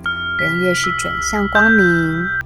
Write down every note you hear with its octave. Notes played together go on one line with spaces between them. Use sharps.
F6
B6
E6
G6